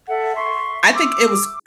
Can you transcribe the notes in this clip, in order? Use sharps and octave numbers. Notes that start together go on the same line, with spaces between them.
A4 E5 F#5
E5 C6 C#6
D6 E6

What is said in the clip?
I think it was